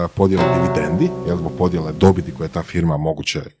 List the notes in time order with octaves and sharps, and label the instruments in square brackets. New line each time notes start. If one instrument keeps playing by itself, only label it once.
[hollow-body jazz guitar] C2 C3 F#3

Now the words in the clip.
podjele dividendi, jel, zbog podjele dobiti koje ta firma moguće